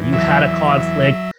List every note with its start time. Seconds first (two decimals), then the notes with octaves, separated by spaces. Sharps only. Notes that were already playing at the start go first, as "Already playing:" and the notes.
Already playing: E2
0.12 F#3 E5
0.46 E2
0.78 F#3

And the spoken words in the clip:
You had a conflict